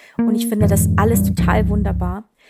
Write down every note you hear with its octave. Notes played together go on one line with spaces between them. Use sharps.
A#3
F2 G#2 E3 G#3
A1 F2 G3
G1 C#2 F3